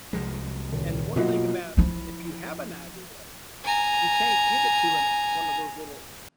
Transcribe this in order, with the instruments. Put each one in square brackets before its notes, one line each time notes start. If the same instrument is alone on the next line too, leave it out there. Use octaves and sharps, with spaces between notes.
[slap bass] C2 F3 G#3
[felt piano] D#1
[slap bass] B2 F#3 A#3 [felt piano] F4 F#4 D#5
[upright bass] F3 E4
[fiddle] G#5 A#5